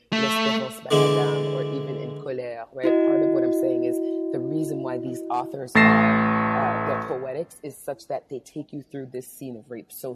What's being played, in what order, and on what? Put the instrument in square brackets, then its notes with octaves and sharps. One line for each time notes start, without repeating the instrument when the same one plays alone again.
[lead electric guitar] A3
[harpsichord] D3 E3 G#3 D4 E4
[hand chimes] E4 F#4 D#5
[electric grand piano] A1 A3 A6 A#6 C7 E7